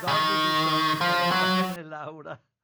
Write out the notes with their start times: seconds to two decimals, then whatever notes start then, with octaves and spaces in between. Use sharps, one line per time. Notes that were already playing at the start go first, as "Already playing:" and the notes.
0.08 C#3
0.11 D#3
1.01 F3
1.31 F#3